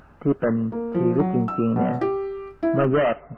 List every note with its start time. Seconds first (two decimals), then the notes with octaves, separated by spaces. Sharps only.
0.72 A#3
0.94 F3
1.20 F#3
1.48 E6
1.76 B2
2.01 G4
2.63 E4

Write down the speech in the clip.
ที่เป็นชีวิตจริง ๆ เนี่ยเมื่อแยก